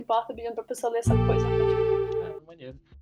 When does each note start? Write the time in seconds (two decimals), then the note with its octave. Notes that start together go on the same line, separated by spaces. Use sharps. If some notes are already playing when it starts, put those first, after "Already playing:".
1.07 A#1 A#2 G4 A4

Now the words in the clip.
em porta pedindo pra pessoa ler essa coisa. É, maneiro.